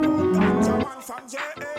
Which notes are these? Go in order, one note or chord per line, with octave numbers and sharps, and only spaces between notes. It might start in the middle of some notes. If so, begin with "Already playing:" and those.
Already playing: D#4
F#3
G#3
B3
A3
B3